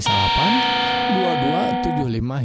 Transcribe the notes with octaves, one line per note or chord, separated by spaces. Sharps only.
B3 A#4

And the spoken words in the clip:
salapan 2275